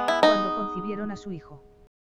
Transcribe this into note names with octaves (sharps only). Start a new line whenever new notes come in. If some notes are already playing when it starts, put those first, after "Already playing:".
Already playing: G#3 B3
E4
D#4